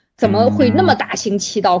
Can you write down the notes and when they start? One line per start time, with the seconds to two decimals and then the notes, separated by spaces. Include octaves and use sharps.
0.24 G#2
0.60 G#2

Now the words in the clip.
怎么会那么大行其道？